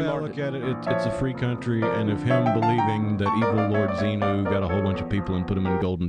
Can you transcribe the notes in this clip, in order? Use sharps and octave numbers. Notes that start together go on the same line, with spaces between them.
A#1
E3
A#1
F3 C#5 E5
F3
F1
F1
F3 A#4 D5
D3
F3 C#5 E5
E5 G5
D3
F5 A5
A2 G5 A#5
A1
A2 A5 C#6
A#4 D5
A1
D5 F5
A2 C#5 E5
D5
A1 C#5 E5
A1 D5 F5
A1 A#4 D5
F3 A4 C#5
E2
F3
E2
F3 G4 A#4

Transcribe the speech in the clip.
Well, look at it. it. It's a free country, and if him believing that evil Lord Xenu got a whole bunch of people and put them in golden